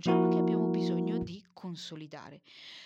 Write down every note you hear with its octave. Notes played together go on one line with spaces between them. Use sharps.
F3 A#3 E4 F#4 A#4